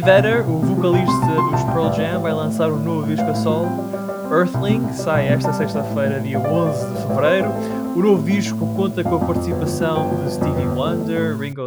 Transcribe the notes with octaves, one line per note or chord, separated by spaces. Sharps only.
C2 F5
C3
C2
C2
C3
F3
C2 G5
C3 C6
C3 A5
F3 C6
C2 A5
C2 G5
A1 D5
A1
A1
A1
A2
A2
A2
A2
A2
A1 F5
A2
F3
C4 G5
G3
G3
G3
C4
C4
C2
C3
C2
G3
C2
C3
G3 A5
A1
A1
A2
A1
A2
A1 F5
D5
A1
C5
A1 D5
G3
A1
A1
C4 C5
A1
A3
C4
C4
C4
A2
A2
A2
A1
A2
A2
F2 F5
F2
F2
G1
F3
F3
G1 G5
F3
G1
F2
G1
G1
A3
A3
A2